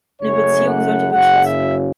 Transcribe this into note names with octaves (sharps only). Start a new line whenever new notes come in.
F#1 F#2 C#3 A3 C#4 C#5
F#5
F#1 F#2 C#3 F#3 F#5
E5